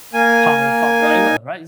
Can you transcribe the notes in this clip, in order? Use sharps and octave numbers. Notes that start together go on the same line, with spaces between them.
A#3 G#5
A#3
D#4